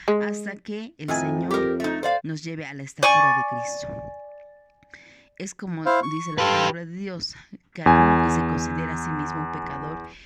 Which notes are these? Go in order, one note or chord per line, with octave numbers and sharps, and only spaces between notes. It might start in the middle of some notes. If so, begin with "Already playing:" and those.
G#3
F2 A2 D#3 G#5
G4 A#4
A3 D#4
C5 D5 F5
D5 G#5 C#6
E4 C5 F5
C#6
G4 A4 B4 F5 C6
E2 G#5